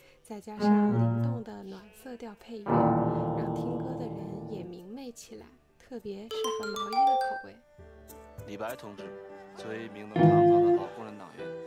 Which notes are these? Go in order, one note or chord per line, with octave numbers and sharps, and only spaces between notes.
G#3
A#2
A1 D#2 A#2 G3
A4
C6
F6
D6
G5
C5
G6
G#2 D#3 E3 F4